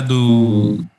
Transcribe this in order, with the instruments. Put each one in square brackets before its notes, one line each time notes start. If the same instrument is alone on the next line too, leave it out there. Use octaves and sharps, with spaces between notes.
[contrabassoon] A#2
G#2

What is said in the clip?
do